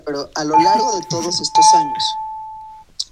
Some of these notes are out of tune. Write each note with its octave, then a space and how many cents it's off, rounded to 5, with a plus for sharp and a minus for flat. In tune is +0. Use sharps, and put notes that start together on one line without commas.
A5 -10
A5 -15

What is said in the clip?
Pero a lo largo de todos estos años,